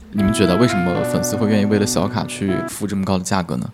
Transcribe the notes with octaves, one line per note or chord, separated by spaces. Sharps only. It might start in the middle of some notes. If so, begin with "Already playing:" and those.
B2 E4
E4
B2
F4
B2 D4
B2
B2
B2
B2 E4